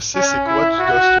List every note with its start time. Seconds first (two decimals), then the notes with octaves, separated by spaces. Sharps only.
0.15 C#4
0.46 E4
0.79 F#4